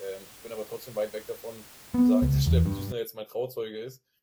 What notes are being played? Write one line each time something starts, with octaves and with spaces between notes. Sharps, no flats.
B3
C#2
E2
G2